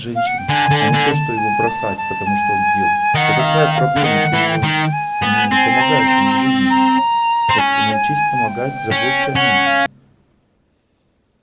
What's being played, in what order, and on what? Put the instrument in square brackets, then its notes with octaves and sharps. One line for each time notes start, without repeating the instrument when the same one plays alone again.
[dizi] F5
F#5
G5
[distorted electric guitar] D3 [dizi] G#5
[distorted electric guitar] D3
[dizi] G#5
[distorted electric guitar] D3
[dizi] A5
G#5
A5
A5
G#5
[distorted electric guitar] D#3 [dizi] F#5
[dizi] E5
F5
F5
[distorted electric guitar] D3
[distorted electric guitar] D#3 [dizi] F#5
[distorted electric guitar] E3
[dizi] G5
[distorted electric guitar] D#3
[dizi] G#5
[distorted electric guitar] B3
C4
[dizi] A#5
A#5
[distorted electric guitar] C4
[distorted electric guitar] C#4 [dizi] G#5
[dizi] G5
[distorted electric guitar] C#4
[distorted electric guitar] C#4 [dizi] F#5
[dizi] F5